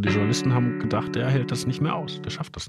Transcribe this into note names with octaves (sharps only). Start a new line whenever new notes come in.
D3 F#3